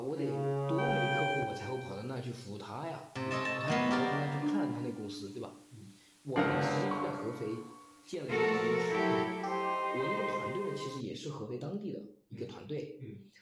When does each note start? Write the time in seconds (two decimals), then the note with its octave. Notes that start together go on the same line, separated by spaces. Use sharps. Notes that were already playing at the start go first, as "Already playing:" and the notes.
0.16 C#3
0.79 G5
3.15 C3
3.31 A4 C#5 D#5 A5
3.45 A5
3.68 F#3 A#3 B3
3.91 G4 A#4 D5
4.42 D4
6.36 G1 C#2 D4 A#4 F#5 C7
6.91 C#6
8.30 F3 A3 F#4 A4 A#4
8.89 F#3 E4 G4 A4
9.43 D#4 G4 C5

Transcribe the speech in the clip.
我得多没客户，我才会跑到那去服务他呀，嗯。我还要跑到他那去看他那公司，对吧？嗯。我们直接就在合肥建了一个办公室，嗯。我那个团队呢，其实也是合肥当地的一个团队，嗯。